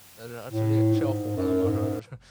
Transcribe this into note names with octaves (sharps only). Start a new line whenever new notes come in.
A2
G#2
F#2
G#2